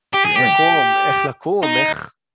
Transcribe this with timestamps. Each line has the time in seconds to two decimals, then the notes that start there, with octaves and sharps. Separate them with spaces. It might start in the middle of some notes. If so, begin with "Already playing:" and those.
0.13 G4
0.25 G#4
0.35 G4
1.63 D#4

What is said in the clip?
איך לקום, איך לקום, איך...